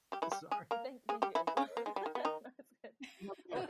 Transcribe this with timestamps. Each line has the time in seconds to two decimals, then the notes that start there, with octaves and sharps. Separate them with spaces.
0.12 G3 G4
0.22 E3 E4
0.32 G3 G4
0.51 G#3 G#4
0.71 A#3 A#4
1.09 G#3 G#4
1.22 G3 G4
1.35 E3 E4
1.47 E3 E4
1.57 C#3 C#4
1.77 A#3
1.86 G#3
1.96 G3
2.06 D#3
2.15 B3
2.25 D#3 D#4